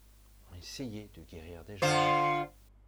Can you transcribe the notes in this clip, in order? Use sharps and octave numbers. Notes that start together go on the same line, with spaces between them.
D3 F4 C5